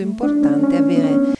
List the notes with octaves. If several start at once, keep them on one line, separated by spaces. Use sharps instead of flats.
A3
D4
C#4
C#4
B3
C#4